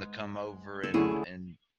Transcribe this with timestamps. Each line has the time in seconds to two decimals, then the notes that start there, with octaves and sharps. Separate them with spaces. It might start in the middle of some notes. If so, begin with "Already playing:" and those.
Already playing: G#2 G#3 B3
0.83 A4
0.94 D2 D3 A3 C#4 E4 G#4